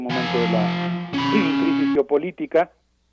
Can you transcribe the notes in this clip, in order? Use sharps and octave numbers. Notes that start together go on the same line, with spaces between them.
F3 G#5
C#4 B5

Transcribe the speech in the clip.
momento de la crisis geopolítica,